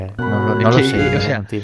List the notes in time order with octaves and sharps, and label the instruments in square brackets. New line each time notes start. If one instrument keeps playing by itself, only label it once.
[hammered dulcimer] F#2 B5 [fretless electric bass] B2 [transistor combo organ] F#5
[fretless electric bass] A#1 F#2 [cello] G#4 F5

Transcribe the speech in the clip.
no, no- no lo que, sé. o no sea.